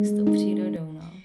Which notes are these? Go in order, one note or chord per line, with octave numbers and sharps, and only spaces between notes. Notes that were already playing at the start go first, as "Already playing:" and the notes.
Already playing: G#3
D#4